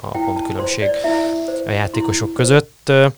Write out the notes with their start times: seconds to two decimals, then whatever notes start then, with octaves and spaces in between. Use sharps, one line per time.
0.15 E4 G5
0.36 A5
0.59 C5 C6
0.82 D5
1.04 E4 E5
1.48 C5
1.94 E4 C6
2.39 C5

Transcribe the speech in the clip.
a pontkülönbség a játékosok között.